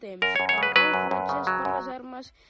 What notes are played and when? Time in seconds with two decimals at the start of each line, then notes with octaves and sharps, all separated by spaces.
0.22 F#2 A#4
0.36 F#2 C#5
0.49 C#5
0.58 C#3 B4
0.76 F#3 B4
0.94 F#2
1.11 F#2
1.29 C#3
1.47 F#3
1.65 F#2